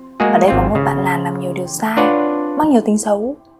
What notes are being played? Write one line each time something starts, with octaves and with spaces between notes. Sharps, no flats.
G#3 A#3 F#4 G#4
G#1 C4 F4
C#3
D4 F4 B4 C#5 D5 F#5